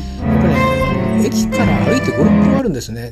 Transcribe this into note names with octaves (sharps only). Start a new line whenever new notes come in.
E2 C#3 F3 A3
C5
A2 F#3 A3
G#2 E3 G3 C5
D5
E2 C#3 F3 G#3